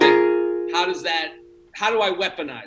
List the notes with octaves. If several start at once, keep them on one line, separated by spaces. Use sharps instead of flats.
F4 G#4 A#4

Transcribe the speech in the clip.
like, how does that, how do I weaponize